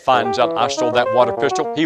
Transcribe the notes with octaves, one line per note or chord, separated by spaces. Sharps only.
G#2
G4
E3
C#3
D#4
B2
C5
G3
A#2
F#4
A#3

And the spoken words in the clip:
finds out I stole that water pistol, he